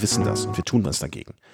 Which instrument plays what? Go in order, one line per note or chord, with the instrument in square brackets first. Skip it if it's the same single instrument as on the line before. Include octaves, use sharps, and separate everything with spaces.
[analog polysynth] A#2 [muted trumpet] F#4
[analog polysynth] G#2